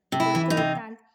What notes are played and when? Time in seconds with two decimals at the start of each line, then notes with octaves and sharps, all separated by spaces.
0.12 C3
0.20 E4
0.35 E3
0.50 D#4
0.57 C3